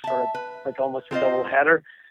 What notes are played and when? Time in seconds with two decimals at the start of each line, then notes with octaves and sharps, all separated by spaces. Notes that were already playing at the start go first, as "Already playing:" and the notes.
0.04 E5 A5
0.35 B4
1.11 C4 F4 C5 D#5